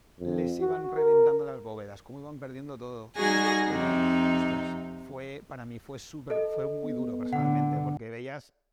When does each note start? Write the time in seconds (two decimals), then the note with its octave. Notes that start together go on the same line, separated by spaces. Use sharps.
0.19 F2
0.60 F#4
0.97 A#4
3.16 G3 D#4 F#4 G#4 G#5 A#6
3.68 F2 C3 D#4
6.30 A4 D#5
6.83 B3
7.33 D3 F#5